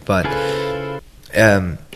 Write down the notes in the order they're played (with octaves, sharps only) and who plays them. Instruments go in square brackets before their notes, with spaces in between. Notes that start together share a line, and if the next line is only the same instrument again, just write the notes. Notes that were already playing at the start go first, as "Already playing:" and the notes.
[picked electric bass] C#3 [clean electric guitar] E4 F4 G#4 [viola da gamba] A4 C5 [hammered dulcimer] B4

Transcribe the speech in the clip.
But um,